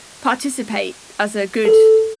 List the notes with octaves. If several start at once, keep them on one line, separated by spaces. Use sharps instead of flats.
A4